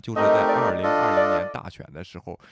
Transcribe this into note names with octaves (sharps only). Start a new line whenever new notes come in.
A3 C4 D#4 G4 A#4 D#5
D5
D4 F4 A4 D#5
D5